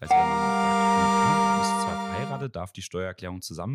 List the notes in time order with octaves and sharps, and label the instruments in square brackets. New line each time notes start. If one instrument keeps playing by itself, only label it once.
[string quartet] G3 F5 D6 [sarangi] A#4 [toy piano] F#5